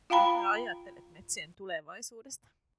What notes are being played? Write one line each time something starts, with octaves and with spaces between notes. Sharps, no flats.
F4 F5 G5 A#5 B5